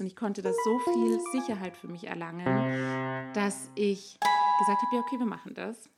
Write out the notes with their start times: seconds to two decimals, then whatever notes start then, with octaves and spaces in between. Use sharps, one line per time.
0.45 A#4
0.58 B5
0.87 F4
1.26 D6
1.38 G#5
2.46 C3
4.22 G#5 B5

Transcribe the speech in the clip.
Und ich konnte da so viel Sicherheit für mich erlangen, dass ich gesagt habe, ja, okay, wir machen das.